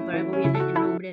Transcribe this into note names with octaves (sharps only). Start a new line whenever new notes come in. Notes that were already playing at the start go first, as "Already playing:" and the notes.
Already playing: A3 C#4 E4
E3
C#4
C#3 E4
A4
F#4
E4 A4